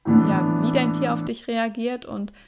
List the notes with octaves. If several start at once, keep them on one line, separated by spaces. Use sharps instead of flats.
A2 E3 B3 D4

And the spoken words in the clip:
ja, wie dein Tier auf dich reagiert und